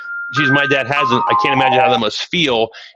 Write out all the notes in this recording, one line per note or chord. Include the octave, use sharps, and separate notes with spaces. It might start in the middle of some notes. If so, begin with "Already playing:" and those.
Already playing: F6
D#6 G6
C6 D#6
A#5 D6
G#5 C6
G#5
G5 A#5
D#5 G5